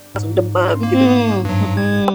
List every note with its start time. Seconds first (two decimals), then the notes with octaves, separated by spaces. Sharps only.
0.15 G#2
0.83 A#3
1.45 G2 F#3
1.77 G#6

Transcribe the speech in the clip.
demam gitu Mm, mm-mm.